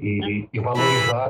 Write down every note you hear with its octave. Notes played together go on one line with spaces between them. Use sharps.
E3 B5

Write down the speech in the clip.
e, e, valorizar